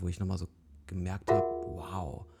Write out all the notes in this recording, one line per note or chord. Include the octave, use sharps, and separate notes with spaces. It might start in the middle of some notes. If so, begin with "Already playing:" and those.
F4 F#4 G#4 A#4 E5 F#5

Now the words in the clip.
wo ich nochmal so gemerkt habe, wow,